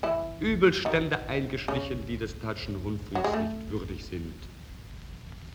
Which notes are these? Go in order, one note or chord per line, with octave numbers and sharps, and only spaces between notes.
E3 E4
D#3 D#4
C#3 C#4
F#3
G#3
A3